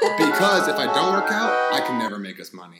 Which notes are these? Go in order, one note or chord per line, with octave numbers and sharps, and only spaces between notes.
G#3 B5
F5
C#4 F#4 A4 F#5
G#3 E5
C#4 F#4 A4
D#4 F5
G5
F#5
F#4 B4 D#5 G5
D#4 B5